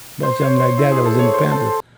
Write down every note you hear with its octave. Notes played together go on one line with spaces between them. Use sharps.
C5
C#5
C5
E4
G#4
A4
C#5
C5
A4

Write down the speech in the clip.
bunch of them like that that was in the Panthers,